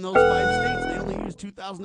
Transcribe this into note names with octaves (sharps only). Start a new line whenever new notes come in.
E1 A4 B4 F#5 G5